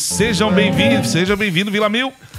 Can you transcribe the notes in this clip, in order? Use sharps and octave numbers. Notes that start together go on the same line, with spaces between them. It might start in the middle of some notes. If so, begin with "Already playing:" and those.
F2
A3
F#3
A#2 C4
C#4
A#2
C4
G3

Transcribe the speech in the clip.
Sejam bem-vindos, seja bem-vindo, Vila Mil.